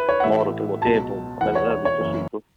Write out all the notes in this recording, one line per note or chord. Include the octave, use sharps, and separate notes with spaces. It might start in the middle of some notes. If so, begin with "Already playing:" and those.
Already playing: B4 E5
C#5
F#5
A1 A2 E3 E5
C#2 B2 F#3 A5
E1 E2 E3 F#5
C#5
C#5
C#5
F#1 F#2 E3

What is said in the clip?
Moro il primo tempo, a me non era dispiaciuto,